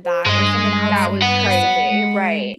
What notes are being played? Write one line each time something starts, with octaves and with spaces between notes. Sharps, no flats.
C5
G2 G#3 D#5
F#5 B5
G#3